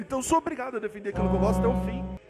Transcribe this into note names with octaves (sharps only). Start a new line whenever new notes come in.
C2 F#3